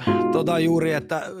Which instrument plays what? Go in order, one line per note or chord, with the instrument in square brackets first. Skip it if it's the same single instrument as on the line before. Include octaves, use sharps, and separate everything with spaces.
[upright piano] B2 G#3 D#4 F#4 [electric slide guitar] F4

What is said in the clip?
tota juuri, että